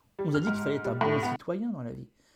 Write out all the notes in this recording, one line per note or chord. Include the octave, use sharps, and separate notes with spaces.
G3
F6
G#2
G3
A2
B3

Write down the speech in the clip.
On nous a dit qu'il fallait être un bon citoyen dans la vie,